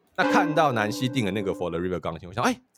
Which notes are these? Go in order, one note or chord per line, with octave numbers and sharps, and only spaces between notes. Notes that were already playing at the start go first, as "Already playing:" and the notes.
C#4 D4 B4 C5